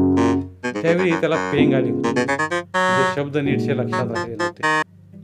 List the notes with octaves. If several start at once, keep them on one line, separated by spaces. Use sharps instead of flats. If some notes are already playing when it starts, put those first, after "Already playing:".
Already playing: F#2 C#3 F#3
A#2
B2
G#2
G#2
F#2
F#2
F#2
C#3 G#3 B3 F4
A#2
B2
C#3
D#3
F3
F#3
A#2 G#3 D#4 F#4
F#3
F3
F3
D#3